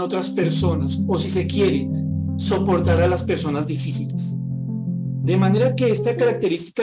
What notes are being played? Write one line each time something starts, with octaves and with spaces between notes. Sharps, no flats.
C4
G3
D#3
F#2
C4
G3
D#3
F#2
C4
G3
D#3
F#2
C4
G3
D#3
F#2
C3
A3
F3
C3
C3
A3
F3
C3
C3
A3
F3
C3
C3
A3
F3
C3
G#4
F4